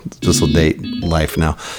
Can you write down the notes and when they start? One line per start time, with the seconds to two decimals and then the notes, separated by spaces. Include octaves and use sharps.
0.22 C#3 A3 B3 C#4 D#4 F4
0.84 G#2 A3 B3 C#4
1.02 F#1 E4 C5 F5
1.31 G#4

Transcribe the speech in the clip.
this will date life now.